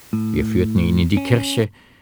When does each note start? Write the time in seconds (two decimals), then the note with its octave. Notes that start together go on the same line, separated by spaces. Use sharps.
0.13 A2
1.17 C#4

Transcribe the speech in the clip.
wir führten ihn in die Kirche,